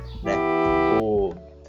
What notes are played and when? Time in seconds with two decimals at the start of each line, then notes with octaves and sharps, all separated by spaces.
0.23 E3 B3 E4 G4